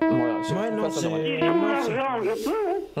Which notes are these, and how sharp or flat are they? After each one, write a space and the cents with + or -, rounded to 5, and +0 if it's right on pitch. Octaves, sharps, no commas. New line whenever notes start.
E4 -40
E4 +35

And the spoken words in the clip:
Voilà, je Ouais, trouve non, pas ça c'est- normal. Si je trouve l'argent, je peux.